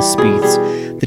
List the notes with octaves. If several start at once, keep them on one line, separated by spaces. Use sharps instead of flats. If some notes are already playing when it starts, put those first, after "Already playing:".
Already playing: E3 G3
B2 G#4
G3 G#4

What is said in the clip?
Spieths, the